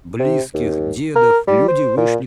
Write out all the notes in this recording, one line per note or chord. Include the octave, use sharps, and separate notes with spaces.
C3
D#2
A#4
G3
C5
A#2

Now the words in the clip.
близких, дедов. Люди вышли